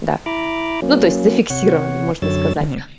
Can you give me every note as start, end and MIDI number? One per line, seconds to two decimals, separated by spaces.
0.26 0.80 64
0.26 0.80 82
0.26 0.80 83
0.26 0.80 86
0.82 1.39 54
0.82 1.39 58
0.82 1.39 61
1.50 2.11 48
1.50 2.11 73
1.50 2.11 78
2.22 2.53 42
2.22 2.53 50
2.22 2.53 54
2.22 2.53 73
2.22 2.53 88
2.22 2.53 93